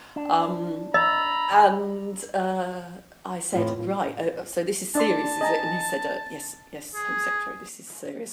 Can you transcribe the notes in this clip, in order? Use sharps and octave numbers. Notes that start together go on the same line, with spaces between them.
D4
D#5 A#5 B5 E6
F2 A2 E3 F4
D4 D5 A5 C6
D#5 G#5 A#5
G#4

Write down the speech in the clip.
Um, and uh, I said, right, uh, so this is serious, is it? And he said, uh, yes, yes, Home Secretary, this is serious.